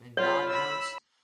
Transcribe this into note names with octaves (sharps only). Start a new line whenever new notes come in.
F4 C#5 B5
B5 E6